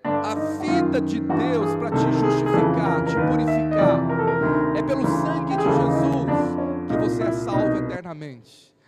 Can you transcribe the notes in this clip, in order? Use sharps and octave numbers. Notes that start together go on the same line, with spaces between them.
G2 D3 D4
D#4
F#4
F#2 D#3 F4
G2 E3 F#4
G#4
C2 C3 D#3 A4
A4
G#4
G#4
F2 C#3 E3 A4
A#4
A#4
D#2 D#3 B4
E5
D#5
F2 C3 E3 D5
A#4
A4
A#4
D2 C3 D#3
D2 C#3 E3
G4
G#4
D#2 C#3 E3 A4
D#4
E4
F2 D3 D4
C#4
C2 A#2 D#4
E4
C2 B2 D#4